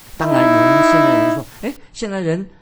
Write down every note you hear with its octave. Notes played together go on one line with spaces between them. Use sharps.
D#4 E4